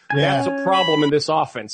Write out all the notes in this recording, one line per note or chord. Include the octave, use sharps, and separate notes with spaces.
C#4 G#5
B5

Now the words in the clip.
Yeah. That's a problem in this offense.